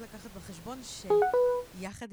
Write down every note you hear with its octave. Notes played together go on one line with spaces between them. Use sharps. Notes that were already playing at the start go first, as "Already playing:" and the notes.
G#4
F#5
B4